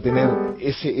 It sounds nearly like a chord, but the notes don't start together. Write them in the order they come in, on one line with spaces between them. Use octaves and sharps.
A4 G4 G3 G#3 B3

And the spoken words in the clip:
tener ese,